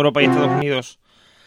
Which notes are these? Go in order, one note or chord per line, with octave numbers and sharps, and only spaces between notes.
C3 F3 C4 F#4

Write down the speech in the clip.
Europa y Estados Unidos